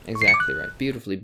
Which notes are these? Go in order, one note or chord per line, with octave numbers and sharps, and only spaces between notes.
C#6
C7
C#7
D6
F#6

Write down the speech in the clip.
Exactly right. Beautifully.